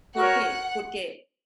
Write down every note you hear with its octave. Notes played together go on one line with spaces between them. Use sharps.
F#4 A#4 C#5 F#5